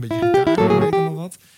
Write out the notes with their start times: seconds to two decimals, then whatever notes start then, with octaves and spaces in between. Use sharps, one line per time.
0.11 E4
0.22 F4
0.34 G4
0.47 E4
0.58 A2 F#3 A#3 A4
0.70 G#4
0.81 G#4
0.93 G4